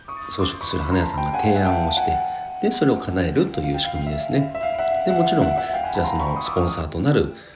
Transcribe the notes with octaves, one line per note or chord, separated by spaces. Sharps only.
C#6 D#6
C6 D6
B5 C#6
C6
B5
A#5 C6
A5 B5
G5 A5
F#5 G#5
F5
E5 F#5
G5 A5
F#5 G#5
F5
F5
F5 G5
F5
F5
E5
E5
F5
E5 F#5
E5 F#5
E5 F#5
E5 F#5
F5 G5
F#5 G#5
A5 B5
A#5 C6
B5 C#6
C#6 D#6
D6 E6
D#6 F6